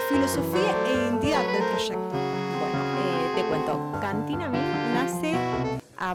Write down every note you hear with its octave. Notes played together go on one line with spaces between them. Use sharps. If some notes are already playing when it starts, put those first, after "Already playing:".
Already playing: A#4 C5
F#2
E3
F#3 C5 D5
A3
G2
A3
D5
F#3 B4 C#5
B4
A3
A#4 C5
A3
F#3
C#3 F#4 G#4
F#3
C4
C#3
C4
C4
A3
C4
D3
G2
D3
G2
D3 F4 G4
D3
F3
F3
B2 E4 F#4
C2
A4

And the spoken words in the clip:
filosofía e identidad del proyecto. Bueno, eh, te cuento. Cantina Mim nace a